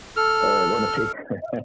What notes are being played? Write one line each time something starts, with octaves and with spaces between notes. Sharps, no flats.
A4 F6